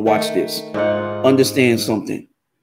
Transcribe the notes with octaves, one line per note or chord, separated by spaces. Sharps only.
D#3 A3
G#2 D#4 F4 F#5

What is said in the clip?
watch this. Understand something.